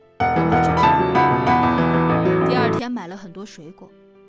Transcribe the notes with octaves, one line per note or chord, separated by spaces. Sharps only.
E1 F#5
E3
E1 F#5
E2
B5
C#2 A5
F#3
C#2 F#5 B5
B2
E2 F#5 B5
E2
E3
E3
A1
F#3
A1
A2